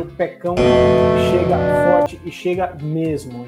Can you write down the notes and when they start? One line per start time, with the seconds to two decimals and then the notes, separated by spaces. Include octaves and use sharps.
0.57 F#1 F2 B2 A3
1.55 D4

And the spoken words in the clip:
o Pecão chega forte e chega mesmo.